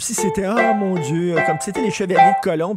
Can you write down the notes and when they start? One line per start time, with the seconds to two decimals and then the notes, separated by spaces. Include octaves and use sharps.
0.18 A4
0.57 C5 E5 G5
0.96 A4
1.36 C5 E5 G5
1.75 A4
2.15 C5 E5 G5